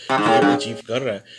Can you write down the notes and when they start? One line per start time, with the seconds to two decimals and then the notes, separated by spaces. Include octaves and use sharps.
0.09 C3
0.18 G#2
0.26 A2
0.42 G2